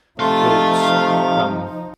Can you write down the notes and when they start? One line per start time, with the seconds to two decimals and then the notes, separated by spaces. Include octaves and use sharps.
0.20 C3 F3 A3 D#4 F5 C6